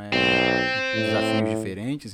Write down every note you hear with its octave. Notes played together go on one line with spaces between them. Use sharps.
B1 C4
A2